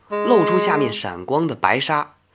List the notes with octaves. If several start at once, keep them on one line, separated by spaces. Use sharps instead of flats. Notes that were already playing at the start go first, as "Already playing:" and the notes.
G#3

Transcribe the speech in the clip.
露出下面闪光的白沙，